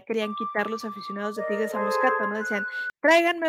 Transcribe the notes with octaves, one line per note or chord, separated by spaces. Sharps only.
D6
A#4 D5 D#5
G#4 A4 C5
F#6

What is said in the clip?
querían quitar los aficionados de Tigres a Moscato, ¿no? Decían, tráiganme